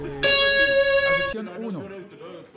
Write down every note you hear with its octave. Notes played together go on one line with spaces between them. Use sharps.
C#5